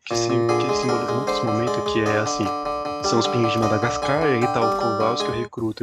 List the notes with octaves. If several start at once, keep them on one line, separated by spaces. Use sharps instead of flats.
A#2
A#2
D3 G#4
G#3
G#4
D3 A#4
G#3
D3 C5
D3
G#3 D5
G#3
D3 D#5
D3
D3
D3
D3
G3
D3
D3
D3 D#5
D3
D3 G#5
D3
D3 G5
G3
G3
D3
G#3 G#5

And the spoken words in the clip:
que, se, que simboliza muito esse momento que é assim. São os pingos de Madagascar, e aí tá o Kowalski, o recruta